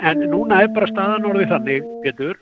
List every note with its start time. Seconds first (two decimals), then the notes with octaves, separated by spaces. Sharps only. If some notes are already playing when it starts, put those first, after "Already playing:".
0.12 D4
0.45 A3
0.78 A3
1.77 A#3